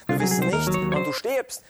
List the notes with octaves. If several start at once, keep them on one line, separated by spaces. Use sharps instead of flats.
C2 F4
G#4
F#3
G#4
C2 C5
D#2 A#4
F#3
C#5
D#2
C#5
C5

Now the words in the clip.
Wir wissen nicht, wann du stirbst.